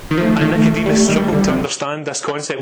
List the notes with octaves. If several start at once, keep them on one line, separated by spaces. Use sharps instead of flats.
D#3
F3 A3
D#3
G3
A3
D#3 G3
D3 G3
C3 F3